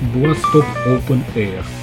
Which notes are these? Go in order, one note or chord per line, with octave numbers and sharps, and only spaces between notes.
F4
D6
B3
D5